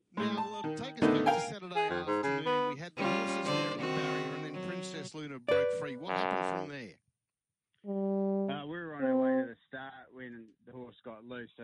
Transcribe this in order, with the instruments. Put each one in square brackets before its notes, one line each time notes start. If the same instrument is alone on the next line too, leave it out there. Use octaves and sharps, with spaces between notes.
[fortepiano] A2 G#3
A5
D#3
A2 D3 D#3 A3 B3 D#4
A#4 F5 G5 G#5
[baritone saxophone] G#4
F2
G#2
C#3
B3
[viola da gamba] G3 C#4 F4
D3 C5 D5
D#3 C4 F#4
F#3
[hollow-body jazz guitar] B4 D5
[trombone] F#2
[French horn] G3
C4